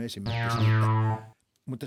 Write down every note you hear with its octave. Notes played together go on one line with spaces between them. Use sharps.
A#2
A2